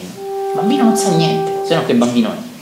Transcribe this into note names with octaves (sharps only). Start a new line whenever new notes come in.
G4